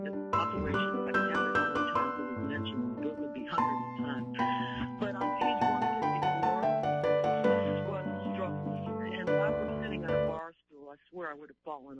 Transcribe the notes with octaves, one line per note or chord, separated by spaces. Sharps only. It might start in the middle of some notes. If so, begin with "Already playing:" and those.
Already playing: G3
D4
A2 C6 E6
G3
G3 D6 F#6
B3
G3 E6 G6
B3 D6 F#6
D4 E6 G6
D4 D6 F#6
B3 C6 E6
D4
A2
A2
B2
D4
D4
D4
B2 A5 C6
B2
B2
B2
B2 G5 B5
B2
B2
B2
D4 G5 B5
D4 F#5 A5
B2 F#5 A5
A3 F#5 A5
D3 G5 B5
F#3 F#5 A5
A3 F#5 A5
D3 E5 G5
D3 D5 F#5
D3 B4 D5
A3 D5 F#5
G2 B4 D5
D3
F#3
G2
G2
D3
G2
A3
F#3
D3 B4 D5
D2
D2
D3
D2 B4 D5